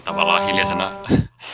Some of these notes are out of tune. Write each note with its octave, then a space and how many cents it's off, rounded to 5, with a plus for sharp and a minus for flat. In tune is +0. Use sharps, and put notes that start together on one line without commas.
G3 +15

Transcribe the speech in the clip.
tavallaan hiljaisena